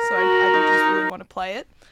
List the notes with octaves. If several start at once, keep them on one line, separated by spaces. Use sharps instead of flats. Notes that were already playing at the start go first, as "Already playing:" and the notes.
Already playing: A#4
F#4
D#4